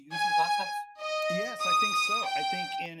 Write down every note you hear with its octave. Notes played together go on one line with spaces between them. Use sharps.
G#5
D#5
D#6
G5